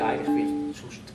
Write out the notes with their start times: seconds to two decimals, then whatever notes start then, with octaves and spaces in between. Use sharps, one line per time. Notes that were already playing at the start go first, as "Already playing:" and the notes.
Already playing: D4 A4
0.27 D4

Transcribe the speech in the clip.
eigentlich vielleicht sonst